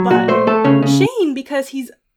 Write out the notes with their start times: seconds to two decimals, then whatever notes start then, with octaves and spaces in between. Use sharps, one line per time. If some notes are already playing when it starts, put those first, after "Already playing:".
Already playing: F#3
0.10 A#2 F#4
0.28 A3 C5
0.47 A3 A4
0.64 C#3 C#4
0.82 C#3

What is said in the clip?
But Shane, because he's